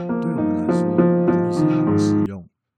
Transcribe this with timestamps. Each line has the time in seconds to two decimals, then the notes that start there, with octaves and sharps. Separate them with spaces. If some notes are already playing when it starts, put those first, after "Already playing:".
Already playing: F3
0.09 A#3
0.38 D#4
0.69 F3
0.98 F3
1.28 F3
1.56 D#3
1.87 G#2